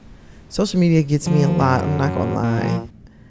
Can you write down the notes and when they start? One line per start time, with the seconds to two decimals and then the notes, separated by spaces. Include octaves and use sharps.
1.27 F3
1.60 F#2
2.43 A#2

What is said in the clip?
Social media gets me a lot. I'm not gonna lie.